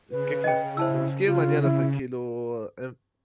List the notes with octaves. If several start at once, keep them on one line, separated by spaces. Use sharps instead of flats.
C#3 B4
D#5 G5
E4 C5 A5 E6
C#3 F4
E4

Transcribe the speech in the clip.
כן, כן, אני מסכים עם העניין הזה, כאילו,